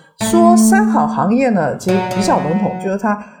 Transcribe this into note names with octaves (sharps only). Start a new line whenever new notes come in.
A3
F#3
F#3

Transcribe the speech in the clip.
说三好行业呢，其实比较笼统，就是它